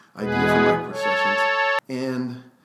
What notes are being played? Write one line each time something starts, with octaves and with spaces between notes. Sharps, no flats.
E2 B2 G#3 B3 G#4 B4
A4 C#5